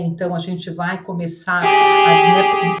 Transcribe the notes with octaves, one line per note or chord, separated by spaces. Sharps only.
G4 G#4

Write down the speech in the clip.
Então a gente vai começar, a, né,